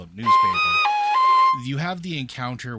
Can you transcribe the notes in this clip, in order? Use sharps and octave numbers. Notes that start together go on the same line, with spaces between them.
C6
D#6
G#5
C6